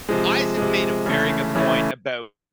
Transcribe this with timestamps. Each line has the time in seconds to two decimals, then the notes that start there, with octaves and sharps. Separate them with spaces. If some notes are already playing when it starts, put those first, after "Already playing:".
0.09 C3 F3 G#3
0.57 C3 F3 G#3
1.06 C#3 E3 A3
1.55 C#3 E3 A3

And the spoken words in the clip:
Isaac made a very good point about